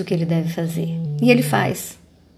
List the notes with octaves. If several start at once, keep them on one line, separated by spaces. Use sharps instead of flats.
E3
E3
E3
E3
D3
C3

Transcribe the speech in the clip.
o que ele deve fazer e ele faz.